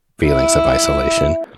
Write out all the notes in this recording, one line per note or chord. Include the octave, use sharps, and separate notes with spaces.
E4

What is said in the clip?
feelings of isolation